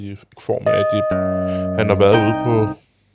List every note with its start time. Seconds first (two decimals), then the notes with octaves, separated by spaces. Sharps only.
0.66 D#5
1.11 F#2
2.12 C2 D#4 G5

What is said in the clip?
i form af, at de, han har været ude på,